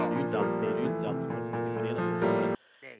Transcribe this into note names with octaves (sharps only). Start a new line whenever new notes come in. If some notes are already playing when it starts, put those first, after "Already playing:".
Already playing: F3 A#3 D4
A#2
A3
F3 G3 A#3
F3 A3
E3
C3
A#2
A#2
A#2 A3
F3
A3
A2 G3 A#3